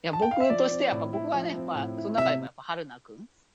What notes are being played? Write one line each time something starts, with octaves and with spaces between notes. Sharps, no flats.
A5
G5
F5
E5
F3 D5
C4
A2
E4
F3
C4
A2
E4
C3 E5